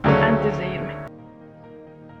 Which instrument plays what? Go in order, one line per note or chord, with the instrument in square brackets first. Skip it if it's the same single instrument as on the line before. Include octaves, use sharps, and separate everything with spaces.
[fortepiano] D2 C#3 F#3 A3 C#4